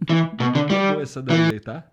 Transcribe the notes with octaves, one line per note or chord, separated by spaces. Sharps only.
E3
B2
D3
G3
E3